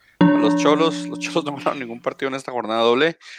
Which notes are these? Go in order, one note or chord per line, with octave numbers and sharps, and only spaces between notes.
F3 D4